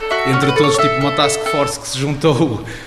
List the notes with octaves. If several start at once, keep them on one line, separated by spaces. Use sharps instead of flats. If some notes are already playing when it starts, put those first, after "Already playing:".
Already playing: A4
F#4 E5
C#4 C#5
A4
B4
A4
C#5
C#5
A4 E5
A4
A4
A4